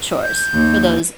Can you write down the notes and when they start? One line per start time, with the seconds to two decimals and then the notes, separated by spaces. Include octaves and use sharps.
0.23 G6
0.54 D#2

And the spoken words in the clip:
chores for those